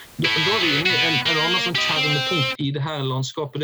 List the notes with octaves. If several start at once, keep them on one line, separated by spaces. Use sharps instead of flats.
A3 E4
F#3 B3
B3 F#4
A#3
G4 D#5
C4